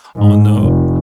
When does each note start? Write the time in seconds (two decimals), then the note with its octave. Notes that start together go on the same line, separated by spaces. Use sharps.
0.16 G#2
0.62 F1